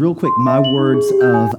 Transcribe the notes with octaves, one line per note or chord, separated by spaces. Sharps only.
C6
E5
F#7
D#4
G#4
G4
G6
G#5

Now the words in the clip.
real quick, my words of